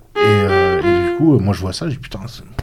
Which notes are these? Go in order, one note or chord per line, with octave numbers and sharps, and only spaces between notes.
G#4
G4
F4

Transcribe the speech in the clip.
et, euh, et, du coup, moi je vois ça, je dis putain, c'est